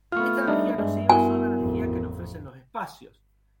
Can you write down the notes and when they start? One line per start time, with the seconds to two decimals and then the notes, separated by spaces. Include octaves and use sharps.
0.12 A3 B3 F4 C#6 F6
0.48 G3 D4 D#4 E5
0.78 G2 G#3 D4
1.09 B3 E4 F#4 A#4 G#5
1.59 A1 F2